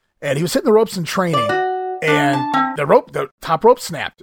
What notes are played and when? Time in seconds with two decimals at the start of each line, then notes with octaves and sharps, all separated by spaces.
1.33 D5
1.49 F#4
2.07 D4
2.33 A5
2.54 C4